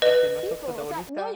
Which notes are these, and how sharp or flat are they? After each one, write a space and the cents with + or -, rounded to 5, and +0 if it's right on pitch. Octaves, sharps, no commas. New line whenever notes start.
B4 +0 D#5 -25